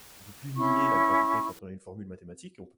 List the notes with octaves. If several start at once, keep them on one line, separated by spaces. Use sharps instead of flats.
C#4 E4 C#6